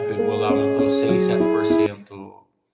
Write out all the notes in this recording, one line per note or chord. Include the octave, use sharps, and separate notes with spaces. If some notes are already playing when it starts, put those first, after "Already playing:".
Already playing: G#4
A#3
C#4
C#4
F#3
E4
E4